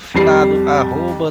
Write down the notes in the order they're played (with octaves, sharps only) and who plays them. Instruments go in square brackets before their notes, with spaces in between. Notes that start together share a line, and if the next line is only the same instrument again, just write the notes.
[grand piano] F2 G3 C7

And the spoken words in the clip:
finado arroba